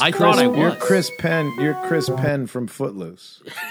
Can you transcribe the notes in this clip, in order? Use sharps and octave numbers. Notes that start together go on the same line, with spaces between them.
G4
B3
D#5
B4
C#7
C6
F#4
F#4
C3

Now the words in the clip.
I Chris, thought I was. You're Chris Penn. You're Chris Penn from Footloose.